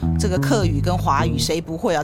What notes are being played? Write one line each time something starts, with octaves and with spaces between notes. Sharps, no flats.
E2
C#3
G#1
D#2 A#2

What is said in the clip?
这个客语跟华语谁不会啊？